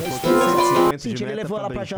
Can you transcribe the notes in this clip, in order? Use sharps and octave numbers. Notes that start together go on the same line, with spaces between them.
G5
B3 C4 F4
C#5
B4 D5 B5 C6
F3 G#3 C4